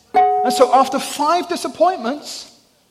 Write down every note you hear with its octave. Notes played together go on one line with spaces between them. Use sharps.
G#4 F#5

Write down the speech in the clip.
And so, after five disappointments,